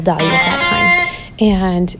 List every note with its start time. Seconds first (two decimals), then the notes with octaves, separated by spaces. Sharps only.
0.20 G3
0.30 C4
0.40 F3
0.50 C#4
0.60 F4